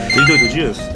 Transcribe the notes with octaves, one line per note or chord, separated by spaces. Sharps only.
C7
F6
C7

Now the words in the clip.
38 dias?